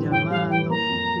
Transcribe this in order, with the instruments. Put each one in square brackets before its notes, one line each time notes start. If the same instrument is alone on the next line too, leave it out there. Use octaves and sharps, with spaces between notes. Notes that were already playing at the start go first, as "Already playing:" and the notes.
Already playing: [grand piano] A2 E3 G3 C4
[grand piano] A2 [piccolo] G5
[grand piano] G3 [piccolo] F5
[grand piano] E3 [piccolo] G5
[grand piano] A#3 [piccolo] A#5
[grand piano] F2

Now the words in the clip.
llamando, se